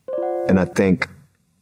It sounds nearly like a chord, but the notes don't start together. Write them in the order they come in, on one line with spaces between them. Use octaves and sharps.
C5 D5 F4 F#5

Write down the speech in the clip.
And I think